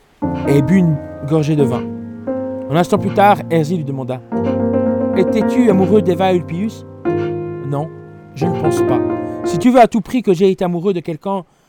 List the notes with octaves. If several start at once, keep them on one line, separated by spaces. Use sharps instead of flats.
F2 D3 F3 D4
D#4
G#2 F3 A#3
C4
A#2 F3
G2 F3 A#3
C4
A#3
C4
A#3
C4
A#3
C4
A#3
G2 D#3 C4
G#2 D#3 F4
A#2 F3 G4
F4
F4
D#4
F4
F4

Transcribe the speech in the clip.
et but une gorgée de vin. Un instant plus tard, Herzi lui demanda Étais-tu amoureux d'Eva Ulpius? Non, je ne pense pas. Si tu veux à tout prix que j'ai été amoureux de quelqu'un,